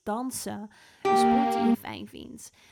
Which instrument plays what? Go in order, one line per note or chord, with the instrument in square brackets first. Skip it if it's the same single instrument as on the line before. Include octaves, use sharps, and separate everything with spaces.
[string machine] A#3 [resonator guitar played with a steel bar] G4